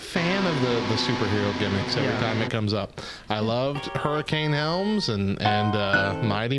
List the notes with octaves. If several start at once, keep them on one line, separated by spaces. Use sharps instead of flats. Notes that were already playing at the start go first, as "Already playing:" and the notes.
F2 B2
G4 A#4 C#5
A#4
D#4 F#5 C6 G6
D#3 C4 A4 F#6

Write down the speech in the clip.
fan of the the superhero gimmicks every Yeah. time it comes up. I loved Hurricane Helms and and uh, Mighty